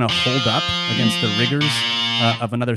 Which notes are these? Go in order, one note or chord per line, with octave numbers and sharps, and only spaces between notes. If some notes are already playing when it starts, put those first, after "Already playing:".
F3
A#2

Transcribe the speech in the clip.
to hold up against mm-hmm. the rigors uh, of another